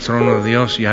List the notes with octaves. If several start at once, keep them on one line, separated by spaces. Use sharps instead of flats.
G#4
B4
G#4